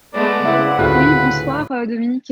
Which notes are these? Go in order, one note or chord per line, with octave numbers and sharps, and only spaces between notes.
G#3 A3 B3 D5
C#3 C4 E4 B4 F#5
D2 A2 F4 F#4 B4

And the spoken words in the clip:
Oui, bonsoir euh, Dominique.